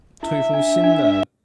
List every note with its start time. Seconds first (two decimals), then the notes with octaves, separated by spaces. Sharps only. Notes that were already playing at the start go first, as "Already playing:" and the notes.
0.23 E4 E5
0.54 D4
0.84 D4